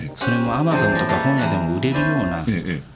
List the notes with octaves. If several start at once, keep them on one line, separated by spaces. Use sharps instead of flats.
C4 C#4 G4 F#5
E2 G2 C4 F4 G#4 C5
A2 D5
G3 A3 A#3 A4 B4 F5
E2 F5 F#5 A#5 B5
C#4 C5 D5 E5 G#5 B5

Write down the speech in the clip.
それもアマゾンとか本屋でも売れるような